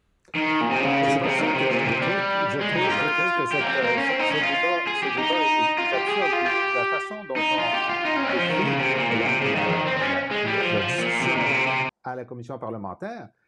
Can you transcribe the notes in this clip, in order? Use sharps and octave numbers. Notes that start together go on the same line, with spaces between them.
D#3
A#2
C3
C#3
C3
D#3
C3
A#2
C3
G3
G#3
D#4
G4
F4
G4
A#3
C4
A#3
C#4
C4
D#4
C#4
F4
G#4
G4
D#4
D#4
F4
G4
G#4
G4
F4
G4
D#4
F4
G4
F4
D#4
C#4
C4
C#4
F3
D#3
C#3
C3
A#2
A#2
C3
C#3
D#3
F3
D#3
C4
C4
C#4
G#3
G3
F3
F3
A#2
C3
A#2
C#3
C3
C3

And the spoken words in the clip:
Ben, c'est pour ça, que je trouve, je trouve, je trouve que cette, euh, ce, débat, ce débat est, absurde. Puis de la façon dont on, décrit la, la, la, la, discussion à la commission parlementaire,